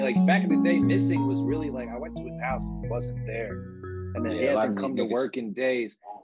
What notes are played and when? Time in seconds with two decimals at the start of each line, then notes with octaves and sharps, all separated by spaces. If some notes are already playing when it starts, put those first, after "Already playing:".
Already playing: G#3
0.16 F#3
0.50 C#4
0.82 A#2
1.16 A#3
1.50 A#1
1.83 A#1
2.16 E3
2.50 G#1
2.83 B2
3.17 B2
3.50 F#2
3.83 F#2
4.17 D#4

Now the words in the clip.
Like back in the day, missing was really like I went to his house and he wasn't there, and then he Yeah, a lot hasn't come to niggas- work in days.